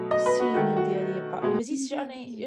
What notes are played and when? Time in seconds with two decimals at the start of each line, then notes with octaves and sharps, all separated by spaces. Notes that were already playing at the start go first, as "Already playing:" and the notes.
Already playing: B2 F#3 A3
0.11 D#5
0.26 B4
0.40 F#4
0.54 D#3 A3 F#4
0.77 F#4
1.42 B2 G#3